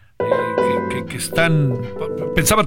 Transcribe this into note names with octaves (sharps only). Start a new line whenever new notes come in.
A1 B4
C5
B4
G2 F#3 A3 C4 B4
B4
E2
B2 G3 B4
G2 B4
A4
E3 B3 D#4
B4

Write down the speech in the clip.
eh, que, que- que están... Pensaba